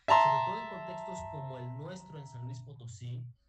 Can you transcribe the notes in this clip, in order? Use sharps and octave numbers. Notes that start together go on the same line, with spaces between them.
E5 A5 A#5 C6